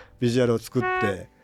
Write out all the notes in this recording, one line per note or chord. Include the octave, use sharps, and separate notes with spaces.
F#4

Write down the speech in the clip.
ビジュアルを作っていわ